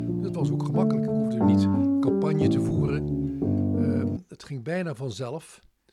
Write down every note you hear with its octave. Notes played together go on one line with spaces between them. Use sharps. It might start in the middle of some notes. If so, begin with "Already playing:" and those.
Already playing: A#1
F3
D3
A3
A3
G2
C#4
G3
A1
D2
C#3
G1
A#3